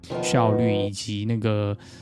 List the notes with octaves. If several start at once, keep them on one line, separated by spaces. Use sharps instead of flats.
D#3 F3 B3 D#4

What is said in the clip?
效率，以及那个